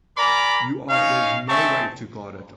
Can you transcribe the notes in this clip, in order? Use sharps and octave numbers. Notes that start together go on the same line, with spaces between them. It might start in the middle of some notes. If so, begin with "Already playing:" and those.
A#4 D5 G#5 A#5 B5 D6
C#4 D#4 F5
G#3 C4 C#4 E5 A5 C#6